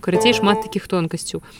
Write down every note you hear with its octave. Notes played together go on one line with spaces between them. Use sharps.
A2 F3 A3
A3
A3